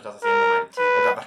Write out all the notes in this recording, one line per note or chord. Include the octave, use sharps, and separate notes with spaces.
A#4
B4